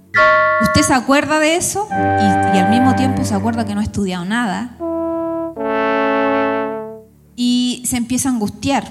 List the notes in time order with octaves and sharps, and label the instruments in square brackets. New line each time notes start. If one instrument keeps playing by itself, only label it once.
[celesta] D#5 C#6 F6 A6 B6
[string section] G2 [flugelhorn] G5
[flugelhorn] E4
[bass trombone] A3 [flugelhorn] C#4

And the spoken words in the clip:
Y usted se acuerda de eso y, al mismo tiempo se acuerda que no ha estudiado nada. Y se empieza a angustiar.